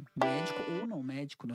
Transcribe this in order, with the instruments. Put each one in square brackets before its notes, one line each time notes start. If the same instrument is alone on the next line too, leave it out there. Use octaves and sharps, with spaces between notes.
[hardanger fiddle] D4 B4 [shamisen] E4 G4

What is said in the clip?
Médico ou não médico, né?